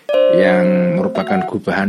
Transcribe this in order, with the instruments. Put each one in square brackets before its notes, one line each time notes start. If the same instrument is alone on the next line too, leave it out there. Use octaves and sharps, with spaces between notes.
[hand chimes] D5
D4 C5 E5
D4
C4
A3
F#4 E5
F#5